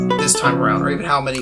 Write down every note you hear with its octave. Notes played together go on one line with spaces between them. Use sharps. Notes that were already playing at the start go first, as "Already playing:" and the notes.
Already playing: B1 B2 F#3
B4
A4
A4
C#3 F3 B4